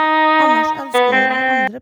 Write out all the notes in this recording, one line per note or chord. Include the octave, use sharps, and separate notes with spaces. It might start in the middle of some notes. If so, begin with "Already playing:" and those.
Already playing: D#4
B3
C4
C4